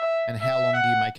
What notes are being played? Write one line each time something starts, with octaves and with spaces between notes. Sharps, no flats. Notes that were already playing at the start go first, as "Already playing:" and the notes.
Already playing: E5
E5
F#5